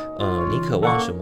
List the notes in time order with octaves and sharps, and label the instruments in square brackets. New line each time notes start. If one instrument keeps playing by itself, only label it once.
[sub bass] D#1 [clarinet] F4
[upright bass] C#3 E3
[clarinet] A#3 [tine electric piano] A4 F#5 C#6